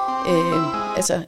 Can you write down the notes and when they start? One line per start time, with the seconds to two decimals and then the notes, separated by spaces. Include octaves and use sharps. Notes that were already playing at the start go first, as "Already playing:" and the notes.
Already playing: G4 C5
0.08 C4
0.29 C4
0.52 E4
0.73 G#3